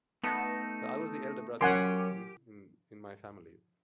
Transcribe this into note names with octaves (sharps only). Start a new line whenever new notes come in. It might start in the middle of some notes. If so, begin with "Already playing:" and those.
A3 B3 D#4 A4
F#2 C#4 G4 F#5 G#5 C6